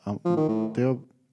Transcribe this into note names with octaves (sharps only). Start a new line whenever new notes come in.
F3
D#3
A2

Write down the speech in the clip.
A tyjo,